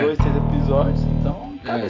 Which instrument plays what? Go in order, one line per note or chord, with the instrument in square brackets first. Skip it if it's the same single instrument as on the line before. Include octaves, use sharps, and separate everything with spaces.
[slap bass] D#1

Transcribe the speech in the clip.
dois, três episódios, então cabe É.